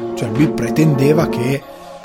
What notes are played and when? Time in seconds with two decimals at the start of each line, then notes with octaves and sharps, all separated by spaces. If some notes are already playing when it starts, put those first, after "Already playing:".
Already playing: A#2
0.10 F#3
0.27 A3
0.44 A#2
0.61 A#2
0.78 F#3
0.94 A3
1.11 A#2
1.29 A#3